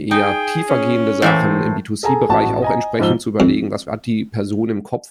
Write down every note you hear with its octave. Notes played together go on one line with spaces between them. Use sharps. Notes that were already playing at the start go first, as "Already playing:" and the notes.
D#4 G#4 G5
C#4
A2 E3 A#3 C5 E5
G#4 A4 G#5 A#5
A1 F#4 A5
D#5 G#5 A#5
G#2 F3 C5 E6 G7
F2